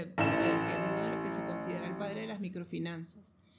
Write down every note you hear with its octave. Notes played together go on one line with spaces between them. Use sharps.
A1 E7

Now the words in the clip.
el, que, uno de los que se considera el padre de las microfinanzas